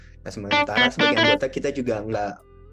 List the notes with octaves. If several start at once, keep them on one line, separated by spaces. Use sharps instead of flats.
D4
B3
D4
E4
D4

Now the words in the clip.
nah sementara sebagai anggota kita juga nggak